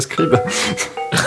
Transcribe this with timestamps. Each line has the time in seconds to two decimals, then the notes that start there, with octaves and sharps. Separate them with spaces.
0.18 A#4 B4 E6
0.31 B4 F#5
0.47 A#6 F7
0.67 G7
0.97 A#4 G5